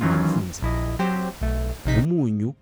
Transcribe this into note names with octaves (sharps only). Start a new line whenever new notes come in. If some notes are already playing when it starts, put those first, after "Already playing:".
D#3 E3 F#3 C#4 D#4 F4
A#1 E4 D#5
F#3 C4 G4 C5
B1 A3
A#1 C3 D#4 B6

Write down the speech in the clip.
mwanafunzi. Umunyu